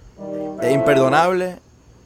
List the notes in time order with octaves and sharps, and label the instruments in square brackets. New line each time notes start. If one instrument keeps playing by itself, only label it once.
[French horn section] D#3 G3
[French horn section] A2 C3 F3 [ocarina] E5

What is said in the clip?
es imperdonable